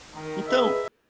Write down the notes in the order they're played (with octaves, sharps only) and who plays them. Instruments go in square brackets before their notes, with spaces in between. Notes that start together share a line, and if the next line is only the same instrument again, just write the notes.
[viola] D#3 [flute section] A#4
[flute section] G#4 B4 D#5 [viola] E5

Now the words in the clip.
Então,